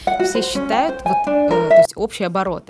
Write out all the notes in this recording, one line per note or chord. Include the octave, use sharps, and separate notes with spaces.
F#5
F#4
C5
C#4
G5
C5
G#5
D4
A#4
E5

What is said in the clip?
все считают вот э, то есть общий оборот.